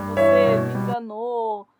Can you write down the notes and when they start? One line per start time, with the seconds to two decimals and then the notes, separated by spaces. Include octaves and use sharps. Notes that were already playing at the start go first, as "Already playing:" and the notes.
Already playing: G2 G3
0.17 E2 C#5 E5
0.46 B2
0.75 G3